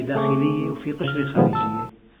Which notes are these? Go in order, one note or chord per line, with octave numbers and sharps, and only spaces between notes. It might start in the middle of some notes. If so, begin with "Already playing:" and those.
C#3 A3 C4 G#4 C#6 D6
C#3 F6
B2 D#3 F3 G3 G#3 B3
A5 E6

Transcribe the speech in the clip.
داخلية وفي قشرة خارجية.